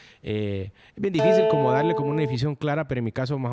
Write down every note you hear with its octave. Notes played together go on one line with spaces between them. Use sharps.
A3